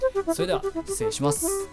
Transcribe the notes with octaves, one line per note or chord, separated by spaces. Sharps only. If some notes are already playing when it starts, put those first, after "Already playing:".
C5
G4
E4
G4
G4
G4
E4
G4
A4
A4
E4
G4